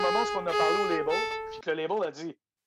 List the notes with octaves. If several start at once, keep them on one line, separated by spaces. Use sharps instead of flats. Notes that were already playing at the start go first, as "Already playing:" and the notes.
Already playing: G#4
G#4
A4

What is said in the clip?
moment où on a parlé au label, puis que le label a dit